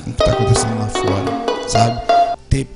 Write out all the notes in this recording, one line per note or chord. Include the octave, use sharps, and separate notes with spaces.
D#5
G4
B3
F#4
C#4
A#3
B4
F5
F5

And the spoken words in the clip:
com o que está acontecendo lá fora, sabe? Ter